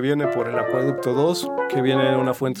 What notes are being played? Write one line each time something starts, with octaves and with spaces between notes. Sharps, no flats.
F4 D5 E5
C5
A4 D#5
D5
F4 C#5 D#5
F4
C5
A4
F4
C#4
B4
F#4
C#4
C#5
C#4 D5
B4